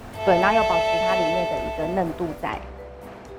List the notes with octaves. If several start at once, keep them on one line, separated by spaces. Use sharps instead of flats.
A4 E5